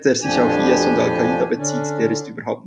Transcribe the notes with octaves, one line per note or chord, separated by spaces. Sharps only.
F2 A2 F3 D4 G4 G#5
D3 C#4 D4